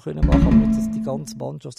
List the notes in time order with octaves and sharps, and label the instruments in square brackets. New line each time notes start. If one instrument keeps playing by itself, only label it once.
[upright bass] D4
C#4
E3
A3